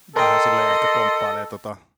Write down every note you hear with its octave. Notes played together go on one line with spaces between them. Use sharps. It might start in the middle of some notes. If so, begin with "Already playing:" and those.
A4 A#4 D#5 G5 C6